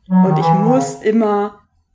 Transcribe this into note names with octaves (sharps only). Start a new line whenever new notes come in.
F#3
D#3
E3
E3
D#3
C#3